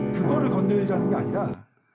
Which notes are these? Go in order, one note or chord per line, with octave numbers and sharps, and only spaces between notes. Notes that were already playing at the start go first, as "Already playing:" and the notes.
Already playing: C#2 B2 G#3 D4
C#2 B2 G#3 D4
C#2 B2 G#3 D4